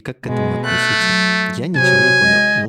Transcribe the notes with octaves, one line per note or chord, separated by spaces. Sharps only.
B2 G#3
A3 F#6
F#3
C3 F#3 G#5
G#3 D#5